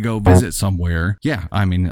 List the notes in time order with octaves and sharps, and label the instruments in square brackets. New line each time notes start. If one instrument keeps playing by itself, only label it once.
[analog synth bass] F#2